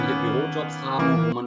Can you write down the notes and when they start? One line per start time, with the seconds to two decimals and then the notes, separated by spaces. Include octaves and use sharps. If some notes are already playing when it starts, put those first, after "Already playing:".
Already playing: D#3 A#3 B3 C#4
0.99 E3 A#3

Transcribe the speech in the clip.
hier Bürojobs haben, wo man